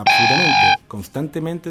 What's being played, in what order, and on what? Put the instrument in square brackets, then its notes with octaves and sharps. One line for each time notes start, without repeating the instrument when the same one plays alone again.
[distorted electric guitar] G5 G#5